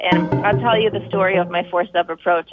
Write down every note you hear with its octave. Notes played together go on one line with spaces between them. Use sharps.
F3 D#4
C3 D4
C3
F3
A#2
F3
F3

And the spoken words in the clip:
And I'll tell you the story of my four step approach.